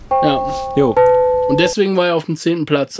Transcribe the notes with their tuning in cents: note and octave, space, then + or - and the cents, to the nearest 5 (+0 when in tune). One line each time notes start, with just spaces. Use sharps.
C5 +15 G5 +20 C#6 -15
B4 +30 A5 +0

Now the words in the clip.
Ja. Jo. Und deswegen war er auf dem zehnten Platz.